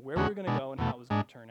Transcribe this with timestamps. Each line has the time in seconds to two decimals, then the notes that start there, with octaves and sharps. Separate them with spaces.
0.16 E2 D3 G#3 C#4 F#4
0.47 B2 G#3 D4
0.78 E2 B2 A3
1.10 G#2 G#3 D4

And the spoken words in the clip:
where we were going to go and how it was going to turn